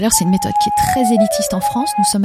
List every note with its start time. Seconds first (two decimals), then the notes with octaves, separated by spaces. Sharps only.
0.13 A5
0.23 G#5
0.39 G#5
0.54 G#5
0.69 G#5
0.85 F#5
1.15 E5
1.30 D5
1.45 C#5
1.61 G#5
1.76 G#5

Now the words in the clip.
l'heure, c'est une méthode qui est très élitiste en France. Nous sommes